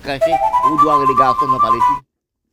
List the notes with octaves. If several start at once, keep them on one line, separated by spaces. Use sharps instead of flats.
E5
G5
A5
B5
C6
D6
C6
C6
D6
C6
C6
C6
D6
C6
B5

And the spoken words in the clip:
cachées, ou doivent les garçons, non pas les filles.